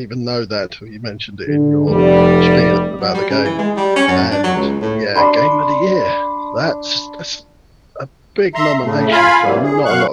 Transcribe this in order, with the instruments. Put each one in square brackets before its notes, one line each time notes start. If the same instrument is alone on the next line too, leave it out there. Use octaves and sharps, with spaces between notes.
[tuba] D3
[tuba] F1 [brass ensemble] G3
[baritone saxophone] F#3
G3
C#3
E3
G#3
G3
C#4
F#2
D4
F#3
C#2
A2
[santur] D4 B5 C6
[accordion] E5 A#5 C6
A2 C#3 A3
F4 F5 G#5 B5
C3 E3 F#3 G3 A#3
G#4
F#2 F#3 F5 C#6 F#6